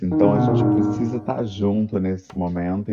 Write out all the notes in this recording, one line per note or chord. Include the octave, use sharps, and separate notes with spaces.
D#3
C#3
B2
A#2
G#2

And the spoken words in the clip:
Então a gente precisa estar tá junto nesse momento.